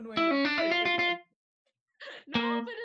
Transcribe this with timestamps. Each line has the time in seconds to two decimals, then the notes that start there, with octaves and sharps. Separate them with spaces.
0.17 E4
0.31 C#4
0.45 D4
0.58 E4
0.71 F4
0.85 F4
0.99 F4
2.35 A#3